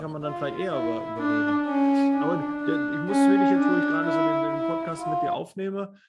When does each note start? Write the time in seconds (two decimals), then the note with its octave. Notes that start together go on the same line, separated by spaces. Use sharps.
0.23 F4
0.71 E4
1.18 D4
1.66 C#4
2.13 D4
2.61 D4
3.08 C#4
3.56 D4
4.04 E4
4.52 E4
4.99 F4